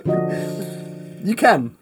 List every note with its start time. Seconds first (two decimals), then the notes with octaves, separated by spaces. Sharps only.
0.05 D3 F3 D4 F#4 D#5